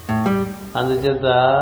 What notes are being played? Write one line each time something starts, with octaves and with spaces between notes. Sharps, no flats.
A2
G3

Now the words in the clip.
అందుచేత